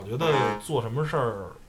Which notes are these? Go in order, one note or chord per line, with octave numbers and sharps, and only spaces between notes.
A2
A#2
G#2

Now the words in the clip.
我觉得做什么事儿，